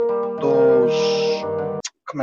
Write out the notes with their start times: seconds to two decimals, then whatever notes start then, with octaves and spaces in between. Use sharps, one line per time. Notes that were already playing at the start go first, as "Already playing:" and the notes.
Already playing: A#3
0.09 G3
0.23 G3
0.38 D#3
0.54 D#3
0.68 G3
0.83 D#3
0.98 G3
1.14 D#3
1.28 D#3
1.43 G2
1.58 D3